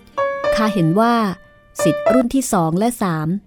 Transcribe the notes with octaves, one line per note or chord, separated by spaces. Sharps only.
C#5
D5
D5
E5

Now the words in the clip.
ข้าเห็นว่าสิทธิ์รุ่นที่สองและสาม